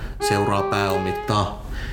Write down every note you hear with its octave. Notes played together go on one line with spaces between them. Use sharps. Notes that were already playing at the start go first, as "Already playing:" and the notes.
G#4
G4
G#4